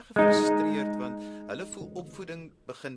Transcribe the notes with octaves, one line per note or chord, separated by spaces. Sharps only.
G#3 D#4